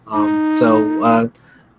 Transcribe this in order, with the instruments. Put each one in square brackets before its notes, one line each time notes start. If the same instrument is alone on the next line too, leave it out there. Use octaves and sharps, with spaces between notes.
[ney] D#4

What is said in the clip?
Um, so uh,